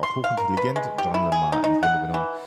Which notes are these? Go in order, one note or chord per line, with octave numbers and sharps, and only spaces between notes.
C6
F5
A#4
B4
G#3
G4
E4
G#4
D#4
D#4
F#5
E3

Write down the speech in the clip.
auch hochintelligent, John Lemar im Grunde genommen,